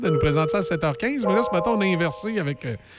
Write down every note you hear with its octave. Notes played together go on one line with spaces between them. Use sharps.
G#4 A#4 E6 F#7
B4 C5 D#5 G#5 C6